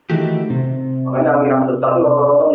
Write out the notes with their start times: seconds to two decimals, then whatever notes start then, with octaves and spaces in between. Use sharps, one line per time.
0.10 D#3 E3 A3 F#4 G4
0.50 C3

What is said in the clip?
Makanya aliran sesat itu orang-orang